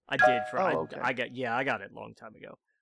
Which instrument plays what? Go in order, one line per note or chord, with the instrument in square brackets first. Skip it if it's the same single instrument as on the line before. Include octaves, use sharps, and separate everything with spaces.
[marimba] D#5 F#5 F6 G#6